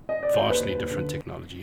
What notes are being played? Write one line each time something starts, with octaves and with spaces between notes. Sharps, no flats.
D#5
D5
C5
D#2 B4
D#2
D3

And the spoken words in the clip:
vastly different technology.